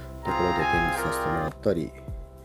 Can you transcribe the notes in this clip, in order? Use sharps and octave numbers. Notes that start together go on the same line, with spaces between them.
C4 F4 G#4 C5 F5 A#5
G#5
C4 F4 G#4 A#4 D5 G5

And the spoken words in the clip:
ところで展示させてもらったり